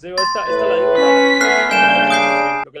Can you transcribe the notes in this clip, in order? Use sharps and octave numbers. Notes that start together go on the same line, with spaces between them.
C6 A6
A2 B4
C#4 B6
A3 B3 G#5 F6 F#6 C7
C#3 G3 A3 A#3 D4 G#5 G6 E7
D#6 G6 C7 D7